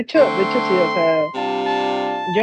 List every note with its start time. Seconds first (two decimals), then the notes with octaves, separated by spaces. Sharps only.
0.15 D3 A3 C4 C6
1.34 C3 G3 D4 F4 A5
1.64 A5
1.94 A5